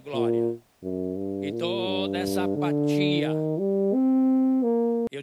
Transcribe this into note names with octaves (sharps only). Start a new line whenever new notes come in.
A#2
F#2
G2
A#2
G2
D3
D#3
G3
C4
A#3